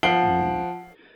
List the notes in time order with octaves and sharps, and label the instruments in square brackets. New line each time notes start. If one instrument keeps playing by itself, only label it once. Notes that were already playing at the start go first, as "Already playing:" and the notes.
[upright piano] F3 F#5 C7 D7 F#7 G7